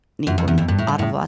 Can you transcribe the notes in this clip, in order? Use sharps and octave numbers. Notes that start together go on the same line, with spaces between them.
F#2
F2
E2
F2
G2
A2
G#2
A2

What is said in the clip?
niin kuin arvoa